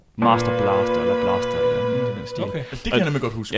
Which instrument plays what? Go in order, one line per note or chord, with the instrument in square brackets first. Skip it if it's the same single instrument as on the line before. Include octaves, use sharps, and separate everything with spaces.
[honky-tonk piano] A#2 [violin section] B4